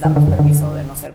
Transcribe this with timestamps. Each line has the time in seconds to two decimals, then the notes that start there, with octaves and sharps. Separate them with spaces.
0.05 D#3
0.16 D3
0.28 F#2
0.39 D3